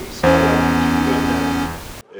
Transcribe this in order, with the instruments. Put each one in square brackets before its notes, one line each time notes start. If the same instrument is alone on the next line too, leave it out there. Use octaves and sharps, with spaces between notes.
[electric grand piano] E2 [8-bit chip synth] B3 C#4 [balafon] C5